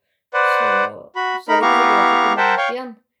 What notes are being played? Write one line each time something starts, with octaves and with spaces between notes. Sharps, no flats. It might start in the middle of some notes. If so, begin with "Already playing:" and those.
B4 C5 D5 F#5
F#4 B5
D#4 A#4 B5
B3 E4 G4 F5 A#5 C#6
A#4 C5 E5 F#5 G5 A5
C#5 F5 G5 C#6